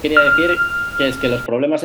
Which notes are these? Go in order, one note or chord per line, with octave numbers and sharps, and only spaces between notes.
F6